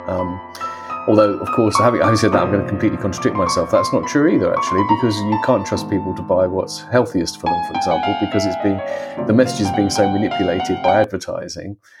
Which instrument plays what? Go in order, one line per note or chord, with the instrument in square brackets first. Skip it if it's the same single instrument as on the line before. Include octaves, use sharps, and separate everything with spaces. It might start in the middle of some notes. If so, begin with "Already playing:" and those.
Already playing: [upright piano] F2 B5
B5
E6
D#6
E6
D#6
C#6
D6
C2 A#2 F3 D#6
D6
C6
C#6
C6
B5
C#6
C6
B5
A#5
A5
G#2 D#3
G#5
G5
F#5
F5
E5
D#5
C#5
D5
D2 C3 F3 D5
F5
G5
F#5
G5
F#5
F5
F#5
G5
F#5